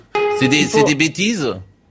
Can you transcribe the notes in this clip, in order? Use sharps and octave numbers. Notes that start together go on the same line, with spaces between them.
G#4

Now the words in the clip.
C'est des, des bêtises?